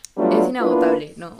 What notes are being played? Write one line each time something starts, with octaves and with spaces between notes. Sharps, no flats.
F#3 G3 A3 B3 D4 F4
A#3 B3 D4 E4 F4 B4